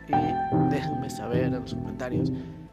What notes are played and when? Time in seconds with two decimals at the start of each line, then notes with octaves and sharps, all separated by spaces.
0.13 E1 G5
0.52 E2 C3 D#3
0.91 E1
1.32 E2 C3 D#3
1.72 E1
2.11 E2 C3 D#3